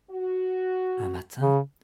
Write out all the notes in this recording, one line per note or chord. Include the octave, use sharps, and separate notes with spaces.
F#4
C#3